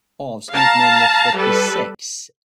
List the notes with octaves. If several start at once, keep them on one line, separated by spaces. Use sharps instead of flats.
F5 A5 A#5
G3 A4 B4